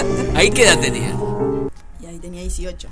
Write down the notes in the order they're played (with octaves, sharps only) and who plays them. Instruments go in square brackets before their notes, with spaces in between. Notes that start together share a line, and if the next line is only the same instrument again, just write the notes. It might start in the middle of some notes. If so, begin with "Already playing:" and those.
Already playing: [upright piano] B2 G3 G4 A4
B1
B1
G#3
B2 G#4 A#4
C2
C2
G#3
C#3 G4 A4